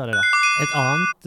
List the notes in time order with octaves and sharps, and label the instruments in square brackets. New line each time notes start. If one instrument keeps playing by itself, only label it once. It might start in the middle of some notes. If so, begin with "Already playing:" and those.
[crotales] F#6
C7
D6
D#7